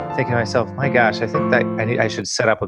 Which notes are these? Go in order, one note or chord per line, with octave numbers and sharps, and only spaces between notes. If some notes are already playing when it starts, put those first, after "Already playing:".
Already playing: E2 D3 F3 D5 F5
A5
G2 F3
A2 F3
A2 F3 C#6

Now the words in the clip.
thinking to myself, my gosh, I think that I need I should set up a